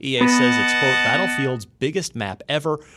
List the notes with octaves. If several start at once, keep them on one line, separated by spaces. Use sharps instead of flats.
B3 D#5 F#5 A5